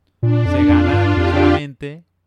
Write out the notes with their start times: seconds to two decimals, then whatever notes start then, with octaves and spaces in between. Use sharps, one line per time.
0.22 A#2 D4
0.46 F2
0.69 F2 F4
0.93 G2
1.16 F2 G4